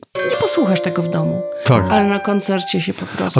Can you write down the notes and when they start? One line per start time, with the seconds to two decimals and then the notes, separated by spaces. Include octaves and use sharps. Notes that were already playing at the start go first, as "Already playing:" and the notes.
0.15 F#3 G5
0.33 D4 F4 C5
1.75 F#2
1.92 G5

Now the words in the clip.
nie posłuchasz tego w domu. Tak. Ale na koncercie się po prostu...